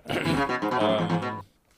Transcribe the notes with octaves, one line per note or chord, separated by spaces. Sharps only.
E3
B2
C#3
B2
G#2
B2
G#2
F#2
E2
E2
B2